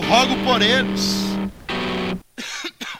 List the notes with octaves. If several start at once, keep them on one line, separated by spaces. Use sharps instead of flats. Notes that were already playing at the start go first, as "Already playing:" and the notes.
G3 D#4 A4 D5
F#3 A3 B3 F#4 G4